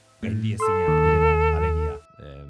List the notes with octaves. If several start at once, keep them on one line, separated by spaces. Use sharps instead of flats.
A2
A4 C6 E6
D#2 D#3